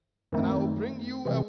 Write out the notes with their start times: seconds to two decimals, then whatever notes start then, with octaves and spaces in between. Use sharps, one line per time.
0.32 F#2 D#3 A3 C4 D#4
1.25 C3 E3 G#3 C4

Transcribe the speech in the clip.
and I will bring you a